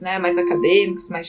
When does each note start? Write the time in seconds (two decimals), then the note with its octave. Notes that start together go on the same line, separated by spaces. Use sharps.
0.18 F4